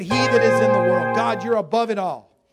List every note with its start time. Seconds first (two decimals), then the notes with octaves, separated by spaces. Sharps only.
0.10 A#2 G#4 C5 G5 G#5